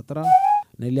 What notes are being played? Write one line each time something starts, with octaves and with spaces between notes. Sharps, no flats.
F#5
G5
G#5